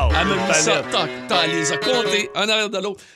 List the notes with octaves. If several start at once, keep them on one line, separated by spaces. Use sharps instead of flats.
G#2
A2
B2
C#3
G#3
G#3
F#3